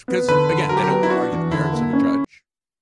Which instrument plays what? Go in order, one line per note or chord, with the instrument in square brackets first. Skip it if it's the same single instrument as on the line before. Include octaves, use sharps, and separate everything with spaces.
[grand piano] B3
[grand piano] D3 [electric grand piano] B4
[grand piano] D3
[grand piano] F#3 [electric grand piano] A#4
[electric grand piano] G4
A#4
[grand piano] B3
[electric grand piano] E4
[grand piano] D4 [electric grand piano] F#4
[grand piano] E2
[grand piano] D3 [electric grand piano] E4
[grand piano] A#3
C#4